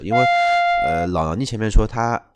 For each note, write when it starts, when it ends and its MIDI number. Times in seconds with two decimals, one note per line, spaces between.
0.11 1.03 77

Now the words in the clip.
因为呃，老杨你前面说它